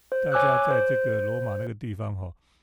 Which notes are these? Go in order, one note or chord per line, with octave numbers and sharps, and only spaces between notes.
C5
C#5 G#5 D6 E6 F#6
C5